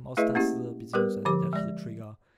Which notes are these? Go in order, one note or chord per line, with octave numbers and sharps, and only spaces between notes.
A3 E4 G#4 B4 D#5 E5
A#3 C#4 E4 G4
G3 B3 G4 A#4 B4
D3 F3 G4 D6
G#3 D5